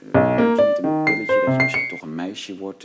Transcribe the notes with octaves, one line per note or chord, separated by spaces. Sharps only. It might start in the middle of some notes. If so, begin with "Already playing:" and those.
B1
A#3
D5
D#3
C7
C5
C3
C7
C#7